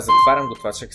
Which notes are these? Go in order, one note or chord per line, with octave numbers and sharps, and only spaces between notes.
C6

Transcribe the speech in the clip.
затварям го това, чак